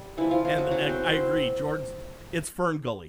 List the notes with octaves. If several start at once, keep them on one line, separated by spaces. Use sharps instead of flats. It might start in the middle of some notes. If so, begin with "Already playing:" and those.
Already playing: G3
D3 E3 F3 A#3 E4
F3 F4
F3 F4
F#3 F#4
C#3 E3 F#3 A3 F#4
C4 C5
C4 C5